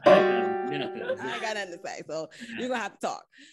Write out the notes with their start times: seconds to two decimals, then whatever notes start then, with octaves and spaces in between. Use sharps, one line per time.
0.06 G3 F4 F#4 D5 D#5